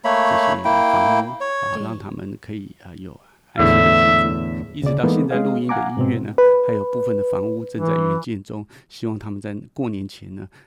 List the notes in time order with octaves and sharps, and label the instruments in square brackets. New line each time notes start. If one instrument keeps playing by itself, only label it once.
[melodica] A3 A#3 C#5 B5
A#3 E4 G5
C#5
[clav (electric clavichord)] E2 A2 D3 [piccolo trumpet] E5
[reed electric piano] D2 C#3 G#4 D5
E3 G#3 A#3 B3 D#4 A4
G#3 C#4 G#4 D#5 F5
F5 F#5 G#5 A#5 D6
G#2 B2 C4
[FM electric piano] B4
[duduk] E3